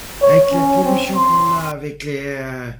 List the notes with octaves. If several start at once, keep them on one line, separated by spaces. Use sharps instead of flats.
C#5
C#4
C4
C6